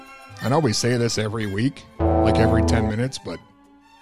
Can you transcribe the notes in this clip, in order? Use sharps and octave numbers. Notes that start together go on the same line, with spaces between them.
E2 A2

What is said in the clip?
I know we say this every week, like every 10 minutes, but